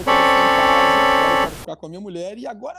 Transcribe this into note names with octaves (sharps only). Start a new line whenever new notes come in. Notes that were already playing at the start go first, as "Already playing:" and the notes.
C4 C#4 A4 C#5 D5 B5